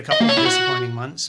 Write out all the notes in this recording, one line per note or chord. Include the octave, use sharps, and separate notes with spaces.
D#5
A#3
C#5
E4
F#4